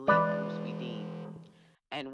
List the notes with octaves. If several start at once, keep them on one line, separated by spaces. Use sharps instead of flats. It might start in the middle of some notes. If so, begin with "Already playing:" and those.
E3 G#3 B4 D5